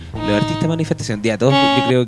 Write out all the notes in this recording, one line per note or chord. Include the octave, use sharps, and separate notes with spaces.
D#4
C#4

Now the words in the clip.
Los artistas en manifestación. Ya, todos, yo creo